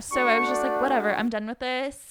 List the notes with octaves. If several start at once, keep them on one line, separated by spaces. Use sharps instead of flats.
A3 D4 F#4 C#6
D5